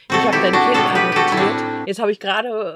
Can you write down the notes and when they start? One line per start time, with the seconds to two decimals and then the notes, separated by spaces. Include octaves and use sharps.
0.10 B2 A3 C4 F#4 A4
0.32 E4 G4
0.53 D4 F#4
0.74 B2 G3 B3 F#4 A4
0.95 G4 B4
1.12 F#4 G4 A4
1.32 E4
1.37 A2 G3 C4 D4